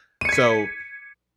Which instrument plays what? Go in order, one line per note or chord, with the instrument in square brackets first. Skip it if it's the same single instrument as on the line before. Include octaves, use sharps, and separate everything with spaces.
[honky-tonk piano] D#7
C#7
G#6
B6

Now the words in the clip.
So